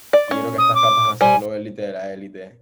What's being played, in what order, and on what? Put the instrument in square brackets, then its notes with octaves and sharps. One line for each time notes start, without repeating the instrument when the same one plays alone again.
[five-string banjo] D5
C#4
[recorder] D#6
D6
[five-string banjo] G3 C5 [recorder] G#5